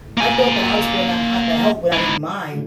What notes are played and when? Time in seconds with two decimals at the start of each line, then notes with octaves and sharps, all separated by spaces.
0.17 A#3 G#5
1.92 G#2 E3